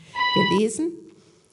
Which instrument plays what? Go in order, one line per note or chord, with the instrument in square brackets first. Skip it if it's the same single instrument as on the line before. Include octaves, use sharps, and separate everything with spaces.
[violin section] B5